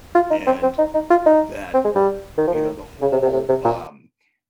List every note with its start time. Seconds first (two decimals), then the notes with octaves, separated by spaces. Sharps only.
0.15 F4
0.30 D#4
0.47 C4
0.63 C4
0.78 D#4
0.94 D#4
1.10 F4
1.26 D#4
1.74 C4
1.85 G#3
1.95 G3
2.38 D#3
2.47 F3
2.54 D#3
3.01 C#3
3.12 C3
3.23 C3
3.33 C3
3.49 C3
3.65 A#2